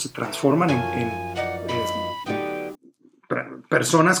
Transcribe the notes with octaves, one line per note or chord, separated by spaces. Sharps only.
E3 F#3 A3
F#2 F3 G#5
E3 D#4 D5 F#5
B5
D3 F#3 B3 D#4 G4 G5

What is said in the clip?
se transforman en, personas